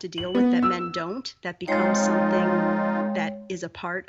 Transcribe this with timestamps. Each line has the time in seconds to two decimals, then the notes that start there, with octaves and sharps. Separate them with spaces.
0.18 F#7
0.35 B3
0.63 E6
1.68 F2 G#3 D#4 F4 C#5 G5